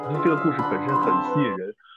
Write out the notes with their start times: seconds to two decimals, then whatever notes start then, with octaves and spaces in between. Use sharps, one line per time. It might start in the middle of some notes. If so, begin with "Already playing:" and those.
Already playing: D3 G#4 B4
0.14 F4 E5
0.26 F5
0.37 E5
0.59 D4 B5
0.89 C6
0.96 B5
1.03 C4 A5
1.25 B4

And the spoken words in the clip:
他说这个故事本身很吸引人，